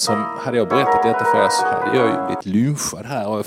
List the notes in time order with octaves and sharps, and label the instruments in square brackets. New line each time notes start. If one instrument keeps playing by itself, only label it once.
[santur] A#3 E4 D#5
G#3 B3 E4 C#5
A#4
A#4
B4
A#4
A#3 D#4 B4
A#4
F#4
G#4
B4
A#3 C#4 E4 C#5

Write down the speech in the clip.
Som, hade jag berättat detta för er så hade jag ju blivit lynchad här och